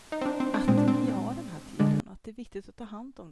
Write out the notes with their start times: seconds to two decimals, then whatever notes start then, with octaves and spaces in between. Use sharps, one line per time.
0.12 D#4
0.21 C4
0.26 D4
0.40 C4
0.54 D4
0.68 A#2 G#3 C4
0.78 D4
0.88 C4
1.79 D3 G#3 D4